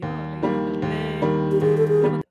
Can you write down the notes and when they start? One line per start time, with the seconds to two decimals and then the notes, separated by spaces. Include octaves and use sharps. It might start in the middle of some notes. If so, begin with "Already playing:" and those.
0.02 D#2
0.42 D#3 G3 A#3
0.82 D#2
1.22 D#3 G3 A#3
1.51 G4
1.61 D#2 G#4
1.77 A4
1.88 G#4
2.01 D#3 G3 A#3